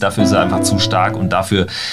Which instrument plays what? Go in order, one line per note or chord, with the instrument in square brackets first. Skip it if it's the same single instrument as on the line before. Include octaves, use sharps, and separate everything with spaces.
[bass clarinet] A2 [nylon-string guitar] C4 E4
[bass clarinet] A2 [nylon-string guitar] D4 F4
[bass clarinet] G2 [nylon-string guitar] C4 E4
[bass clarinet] A2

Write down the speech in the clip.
Dafür ist er einfach zu stark und dafür